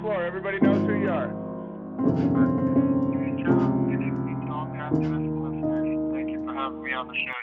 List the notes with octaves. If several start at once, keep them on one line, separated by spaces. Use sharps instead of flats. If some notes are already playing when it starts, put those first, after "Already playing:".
Already playing: C#2 F3
G#1 G#2 F3 C4
C4
G1 F2 C3 D#3 C#4
C#4
C4
C#4
C4
C#4
C#2 C3 F3 C#4
D#2 D#3
D#4